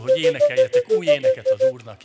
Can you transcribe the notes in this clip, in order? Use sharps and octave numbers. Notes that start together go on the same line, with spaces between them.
C5
B4
D5
C5
B4
A4
D5
C5
C5
C5